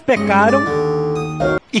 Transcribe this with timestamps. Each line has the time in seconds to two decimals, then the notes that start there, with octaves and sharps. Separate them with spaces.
0.16 G2 G#3 C#4 D#5
0.49 D5
0.66 D#2 D3
1.16 D#6
1.40 D#3 F#4 C#5 F5